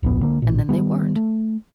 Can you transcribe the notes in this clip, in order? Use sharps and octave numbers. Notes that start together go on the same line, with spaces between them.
D1 A#1 F2 B3
C#2 D3 A#3
A1 A#2
D#3 F#3 G3 B3
A3